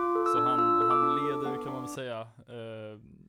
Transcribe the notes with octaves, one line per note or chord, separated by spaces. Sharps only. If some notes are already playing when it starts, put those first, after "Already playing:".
Already playing: F4 D6
A4
E6
D4
F4 E6
A4 E6
D6
D4
A4
B3
D4